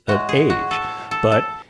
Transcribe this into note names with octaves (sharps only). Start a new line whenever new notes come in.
A2 G#3 F#4
G#4
F#4
A4
A4
A4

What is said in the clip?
of age. But